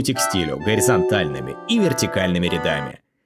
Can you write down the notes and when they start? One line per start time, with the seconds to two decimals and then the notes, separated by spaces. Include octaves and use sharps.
0.15 D4 F4 E5 G5
0.31 F#5 C6
0.60 C4 D#4 F#4 A5
1.08 F3 D4 G4
1.76 D4 E4 B4 D5 C6
2.46 B3 D4 B5